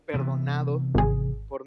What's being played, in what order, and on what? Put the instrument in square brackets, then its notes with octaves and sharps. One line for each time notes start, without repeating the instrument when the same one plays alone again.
[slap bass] C3 E3 B3
[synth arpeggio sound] G#1 G#4